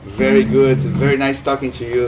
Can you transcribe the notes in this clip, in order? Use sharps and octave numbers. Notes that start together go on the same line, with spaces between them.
A3
C#3
F#2
F1 D3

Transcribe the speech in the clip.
Very good, very nice talking to you.